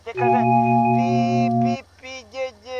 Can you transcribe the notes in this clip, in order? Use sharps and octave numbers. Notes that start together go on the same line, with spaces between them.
B2 A#3 G#5